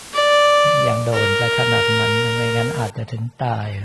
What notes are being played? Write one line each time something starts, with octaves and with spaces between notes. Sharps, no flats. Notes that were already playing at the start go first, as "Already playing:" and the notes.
D5
A#4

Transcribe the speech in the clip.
ยังโดนซะขนาดนั้น ไม่งั้นอาจจะถึงตาย